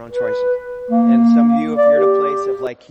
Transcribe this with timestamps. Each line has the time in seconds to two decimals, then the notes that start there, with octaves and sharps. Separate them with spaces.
0.10 B4
0.90 A#3
1.77 D5
1.97 G4